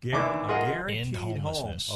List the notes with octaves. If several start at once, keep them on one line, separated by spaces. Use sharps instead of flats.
D#2 E3 D4 E4 D6
F4 G#4 A#4 D#5 F#5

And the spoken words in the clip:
Yeah, Guar- a guaranteed home, a